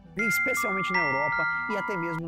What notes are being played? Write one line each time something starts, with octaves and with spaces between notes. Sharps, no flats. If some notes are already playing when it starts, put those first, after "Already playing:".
F6 C7
D6
A#5 B6
F6
B5